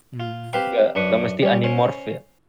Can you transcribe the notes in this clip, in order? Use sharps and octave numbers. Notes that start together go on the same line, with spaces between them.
F4
C4 G4 B4 F5 G5
F#2 D4 B4 C#6 D#6
G3 C#4
C#4 C5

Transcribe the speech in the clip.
Hmm. nggak nggak mesti animorph ya.